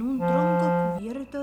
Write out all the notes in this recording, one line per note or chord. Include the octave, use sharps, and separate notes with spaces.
F3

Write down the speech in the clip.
un tronco cubierto